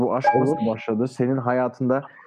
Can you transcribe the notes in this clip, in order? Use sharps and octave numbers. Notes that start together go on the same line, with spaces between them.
D5 G#5